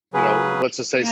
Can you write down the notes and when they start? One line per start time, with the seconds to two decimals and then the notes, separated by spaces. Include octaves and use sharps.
0.13 C#3 F#3 C#4 G#4 B4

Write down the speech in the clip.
you know, let's just say yeah.